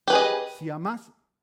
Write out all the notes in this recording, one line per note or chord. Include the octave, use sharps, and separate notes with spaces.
G4 G#4 B4 D#5